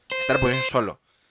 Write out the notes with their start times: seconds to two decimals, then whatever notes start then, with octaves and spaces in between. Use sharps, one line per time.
0.12 C5
0.54 C5